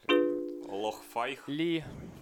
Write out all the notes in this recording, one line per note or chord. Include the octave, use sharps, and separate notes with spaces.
D4 F4 G#4 B4